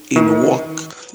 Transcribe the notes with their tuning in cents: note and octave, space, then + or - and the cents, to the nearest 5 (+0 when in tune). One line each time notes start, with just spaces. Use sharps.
D#3 +35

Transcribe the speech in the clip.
in work.